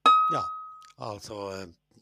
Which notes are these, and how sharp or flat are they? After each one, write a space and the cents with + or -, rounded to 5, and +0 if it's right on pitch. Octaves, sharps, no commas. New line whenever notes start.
D#6 +30